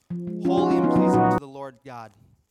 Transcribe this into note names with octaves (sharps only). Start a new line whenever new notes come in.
F3
G#3
F3 C#4 F4
D#4 F#4
F3
C#4 F4
F3
B3 D#4
F#3 B3 D#4
A#2 D#4 F#4